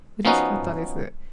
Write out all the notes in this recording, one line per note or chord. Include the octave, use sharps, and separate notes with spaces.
F3 B3 C#4 D#4 F#4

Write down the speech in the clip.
嬉しかったです。